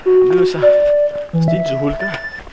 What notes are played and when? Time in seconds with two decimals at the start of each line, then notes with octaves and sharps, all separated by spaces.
0.06 F#4
0.62 D5
1.33 E3
1.48 E5
2.00 A6